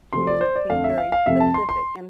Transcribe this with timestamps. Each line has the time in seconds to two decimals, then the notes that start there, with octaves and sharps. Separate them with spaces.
0.13 C3 F3 A3 C4 C6
0.27 D5
0.41 C5
0.56 D5
0.69 F2 D3 A3 F5
0.84 E5
0.98 F5
1.12 F5
1.26 F2 C3 F3 A3 C4 E5
1.40 A5
1.54 C6
1.69 C6